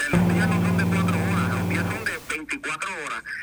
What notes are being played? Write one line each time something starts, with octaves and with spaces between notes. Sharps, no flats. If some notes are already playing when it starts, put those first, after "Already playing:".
G2 A#2 F3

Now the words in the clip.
Los días no son de cuatro horas, los días son de 24 horas.